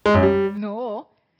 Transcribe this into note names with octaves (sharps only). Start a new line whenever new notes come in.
G#3
F#2
G3